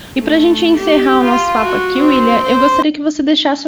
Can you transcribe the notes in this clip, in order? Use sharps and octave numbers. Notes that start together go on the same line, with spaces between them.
A3
G4
F4
F#4
C4
C5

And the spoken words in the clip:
E para a gente encerrar o nosso papo aqui, William, eu gostaria que você deixasse